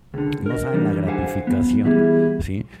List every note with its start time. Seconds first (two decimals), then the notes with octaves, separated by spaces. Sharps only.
0.14 C#2 D3
0.46 A#4 D#5
0.74 E3 G3 D4 D#4
1.07 G4 A4 C5 F5 F#5 G#5
1.47 F#2 F3 B3
1.85 E3 G3 B3 E4 G#4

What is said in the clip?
No saben la gratificación, ¿sí?